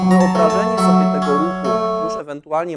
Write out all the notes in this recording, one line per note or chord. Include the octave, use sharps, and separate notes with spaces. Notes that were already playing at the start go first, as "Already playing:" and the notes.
Already playing: F#3
A#5
A5
A3
A5
F#3 E5
C#4
A3